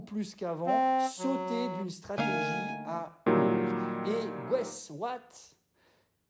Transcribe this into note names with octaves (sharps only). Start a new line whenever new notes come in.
C4
F#3
D3 D#3 A3 A#3 A#4 F5 G#5
A#2 D#3 F#3 G3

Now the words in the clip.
plus qu'avant sauter d'une stratégie à une autre. Et guess what?